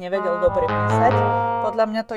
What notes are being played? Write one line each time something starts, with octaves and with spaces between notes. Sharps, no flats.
G#3
G#2 G3
G2
G#2 G#3
A2 A3
G2
G#2 A#3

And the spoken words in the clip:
nevedel dobre písať. Podľa mňa to